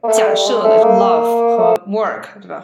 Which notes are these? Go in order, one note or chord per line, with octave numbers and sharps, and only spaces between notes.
A#3
A3
G3
G#3
A3
A#3
A3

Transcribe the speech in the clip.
假设了 love 和 work，对吧？